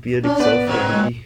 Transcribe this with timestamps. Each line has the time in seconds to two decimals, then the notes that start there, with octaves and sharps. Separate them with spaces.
0.23 C#4 D4
0.39 B3 B4 D5
0.67 G#2 C3 D#3 F#3
0.92 G#3